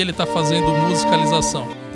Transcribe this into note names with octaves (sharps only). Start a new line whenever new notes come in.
A3 D4 A#4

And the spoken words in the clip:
ele está fazendo musicalização.